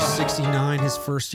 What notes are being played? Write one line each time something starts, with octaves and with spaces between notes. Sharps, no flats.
C3 D#3 F#3 A3 C4 E4
C#3 C#4 D#4 E4 C#5 A#5
G#4 B4 D5 E5 F5 A5
D4 F#4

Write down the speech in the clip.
69 his first